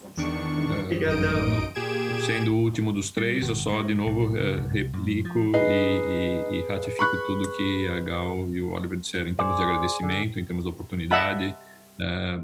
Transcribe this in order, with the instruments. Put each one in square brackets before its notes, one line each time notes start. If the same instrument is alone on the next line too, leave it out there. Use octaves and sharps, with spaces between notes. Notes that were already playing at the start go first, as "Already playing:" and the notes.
[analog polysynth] E2 D#3 D4 C#6
A1 F#2 D#4 D#5 D#6 D7
A#2 G4 G#4 G#6 D7 E7
[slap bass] G3
G1
G#3
B1
C#3
C2
F#2
F3
[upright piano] D#4 [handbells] G#4 B4 C7
[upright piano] B5 C#6 F#6
[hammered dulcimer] G#4 [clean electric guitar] C5 D5
[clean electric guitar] D3
[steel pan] D#5 E5 F#5 A5 B5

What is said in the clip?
contigo. Obrigadão sendo o último dos três, eu só de novo é, replico e, e, e, ratifico tudo que a Gal e o Oliver disseram em termos de agradecimento, em termos de oportunidade, é,